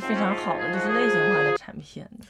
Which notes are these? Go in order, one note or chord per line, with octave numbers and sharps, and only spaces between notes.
G#2 F3 C4
C#4
F4
G#2 F3
G#4
F#4
A#2 F3 G#4
A#2 F3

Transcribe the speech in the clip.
非常好的，就是类型化的产品。